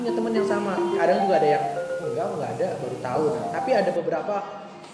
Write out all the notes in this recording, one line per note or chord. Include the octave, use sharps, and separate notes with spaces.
F4
G4
F4
F4
G4
F5
G5
G5
G5
F5
C5
C5
A#4
A#4
D#5
F5
G5
G5